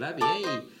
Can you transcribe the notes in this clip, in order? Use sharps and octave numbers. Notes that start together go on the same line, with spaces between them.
A4 D6
C5 D#5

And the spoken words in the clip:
läbi, ei.